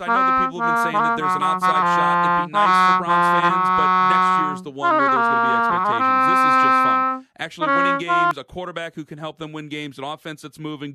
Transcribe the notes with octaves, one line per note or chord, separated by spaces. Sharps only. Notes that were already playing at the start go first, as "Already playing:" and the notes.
A#3
C4
A#3
G#3
A#3
F#3
F#3
F#3
F#3
F3
G#3
F#3
F3
F3
F#3
F4
D#4
C#4
C4
A#3
F3
F#3
G#3
A#3
C4
D#4
C#4
F4